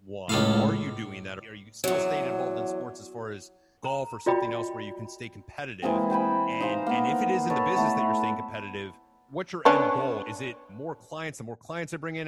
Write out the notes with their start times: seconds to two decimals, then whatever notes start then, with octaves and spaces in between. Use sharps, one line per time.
0.29 C#2 A2 A4 F5
1.84 E2 F#3
3.84 A#5
4.26 F4 F#4 D5 D#5 G5 B5
5.82 E3 G#3 A#3 C4
6.10 C5 G5 G#5 B5
6.60 D#4 C5 F5
6.86 A#3 B3
7.50 A4 B4 C#5 D#5
7.74 A3 B3 E4
9.65 B3 C#4 D4